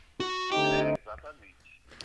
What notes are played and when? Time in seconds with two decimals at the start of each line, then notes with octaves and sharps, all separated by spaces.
0.20 F#4
0.51 D3 A3 C4 D#4 G4